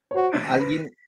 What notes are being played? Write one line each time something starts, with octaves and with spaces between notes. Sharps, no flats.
C#5
F#4 C5
B4